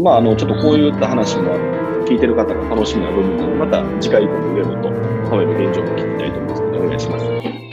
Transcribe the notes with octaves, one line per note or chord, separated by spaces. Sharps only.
A2
A2
G3
D4
G3
F2
C3
E3
A#4
F3
C4
E4
A4
F3
A#3
E4
D2
D2
D3
F3
A#3
E2
D3
G3
G4
E3
A3
E4
E4
A#2
G3
A#3
A2
A2
F3
A3
C4
F2
E3
A3
D4
G2
D3
A3
A#2
A#2
F3
A#3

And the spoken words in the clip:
まああのちょっとこういった話もあの聞いてる方が楽しみな部分なんで、また次回以降もいろいろとハワイの現状も聞きたいと思いますので、お願いします。